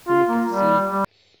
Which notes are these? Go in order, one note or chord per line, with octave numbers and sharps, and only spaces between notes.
F4
A#3
G3
G3